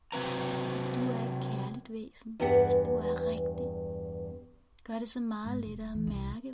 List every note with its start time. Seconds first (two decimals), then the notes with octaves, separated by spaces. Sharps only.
0.12 C3 F#3 C4 B4 A#5
2.40 E2 G2 B3 G4 F#5
5.44 G#1
5.67 D#1
5.95 E3
6.07 C2